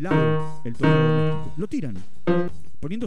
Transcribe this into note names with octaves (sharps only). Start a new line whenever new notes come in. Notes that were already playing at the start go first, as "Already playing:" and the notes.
D#3
D#3
F3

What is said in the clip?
lado el torneo doméstico. Lo tiran, poniendo